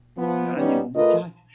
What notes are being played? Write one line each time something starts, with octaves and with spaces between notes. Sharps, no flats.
F3 B3
G3 B3 C#4 D#4
A3 F4 A#4 B4 D#5